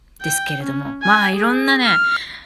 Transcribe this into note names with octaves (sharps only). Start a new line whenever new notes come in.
G5
C#4
G#5
G#4
F6